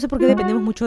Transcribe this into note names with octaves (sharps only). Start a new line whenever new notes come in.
F4
G#3
F#4